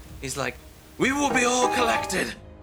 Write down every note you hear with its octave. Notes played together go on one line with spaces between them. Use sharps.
D#3 C4
D#4 G4 G#5
D#4
D4